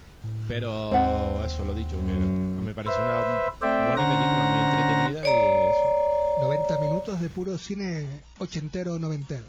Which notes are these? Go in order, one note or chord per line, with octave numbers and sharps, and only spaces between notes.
A2
D#2 C4 F#5
F#2
B4 C5 E5
A3 C4 C5 D5 E5 G5
D3 C#4 C5 F#5 A#5 A#6
C#5 D5 A#5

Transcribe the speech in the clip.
Pero eso, lo dicho, que me parece una buena película, muy entretenida y eso. 90 minutos de puro cine ochentero noventero.